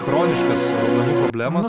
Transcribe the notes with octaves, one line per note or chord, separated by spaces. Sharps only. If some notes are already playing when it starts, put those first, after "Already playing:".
Already playing: B2 F#3 C#4 F4 B4
F#3 B3 D4 F4